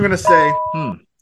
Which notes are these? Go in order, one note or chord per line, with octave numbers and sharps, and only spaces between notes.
D#5 B5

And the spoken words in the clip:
gonna say, hmm.